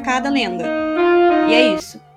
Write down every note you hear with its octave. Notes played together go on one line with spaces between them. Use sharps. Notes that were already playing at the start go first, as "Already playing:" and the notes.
Already playing: A#3
D#4
F4
D#4